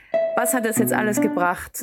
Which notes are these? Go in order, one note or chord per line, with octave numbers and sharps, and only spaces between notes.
E5
B2
D4